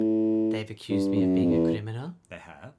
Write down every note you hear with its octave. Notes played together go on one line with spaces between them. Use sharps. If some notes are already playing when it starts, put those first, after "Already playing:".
Already playing: A2
G2
G2
F#2
F2
E2